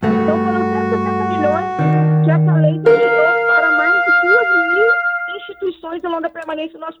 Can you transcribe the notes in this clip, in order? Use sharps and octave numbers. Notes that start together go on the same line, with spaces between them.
G2 A3 F#4
D#3 D4
A#4 F5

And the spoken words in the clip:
Então, foram 160 milhões que essa lei destinou para mais de 2 mil instituições de longa permanência no nosso